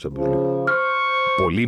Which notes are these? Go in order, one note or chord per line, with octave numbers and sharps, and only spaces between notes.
C#3 F3
C5 C#6 F6